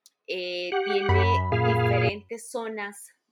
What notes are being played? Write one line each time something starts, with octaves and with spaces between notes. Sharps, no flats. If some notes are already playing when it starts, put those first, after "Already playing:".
G4 F#5
F#2 B5 B6
A#2 G#4 F5